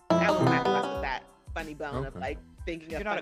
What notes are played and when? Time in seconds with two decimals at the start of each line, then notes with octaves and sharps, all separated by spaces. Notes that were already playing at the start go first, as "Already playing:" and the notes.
0.10 F2 E4
0.29 D#4
0.38 C3 E3
0.47 B3
0.65 G3 B3
0.83 C#4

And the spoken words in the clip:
I was not blessed with that funny bone of like thinking You're of not a